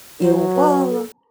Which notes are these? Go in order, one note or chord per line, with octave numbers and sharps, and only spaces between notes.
F#3 C5
B4
A4